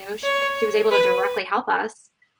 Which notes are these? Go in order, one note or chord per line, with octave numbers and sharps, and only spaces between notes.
C#5
B4